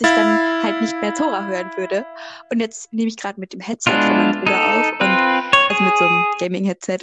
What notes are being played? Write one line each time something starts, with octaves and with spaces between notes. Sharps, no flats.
E4 F5 A6
G#3 B3 D4 E4 F4
D#4 A4
C4 F4 B4
C#5
G#4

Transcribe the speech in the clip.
ich dann halt nicht mehr Zora hören würde. Und jetzt nehme ich gerade mit dem Headset von meinem Bruder auf und also mit so einem Gaming-Headset.